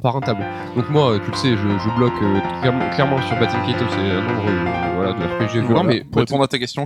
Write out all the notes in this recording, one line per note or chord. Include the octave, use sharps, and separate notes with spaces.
G2 F5
F3 G5
G2
F3 D#6
G2 C6
F3
G2 C6
F3
F2 A#5
C6
F3 A#5
C6
F2 A#5
C6
F3 A#5
G5
F2 A#5
F3 F5
F2 F5
F3 G5
G2 G5
F5
F3
G5
G2
F3
G2
F3
G2
F3
A#2 F5
G5
F3 F5
A#2
F3
C5
A#2 D#5
F3